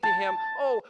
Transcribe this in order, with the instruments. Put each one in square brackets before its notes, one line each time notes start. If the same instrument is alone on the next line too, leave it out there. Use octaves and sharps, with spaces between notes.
[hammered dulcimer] A5